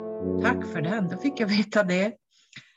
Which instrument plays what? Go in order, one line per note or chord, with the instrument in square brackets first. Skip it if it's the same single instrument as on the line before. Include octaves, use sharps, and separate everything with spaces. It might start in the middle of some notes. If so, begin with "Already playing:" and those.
Already playing: [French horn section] A2 F3 A3
[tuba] F#2
[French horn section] A2 F3 B3 D4 F#4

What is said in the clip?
Tack för den, då fick jag veta det.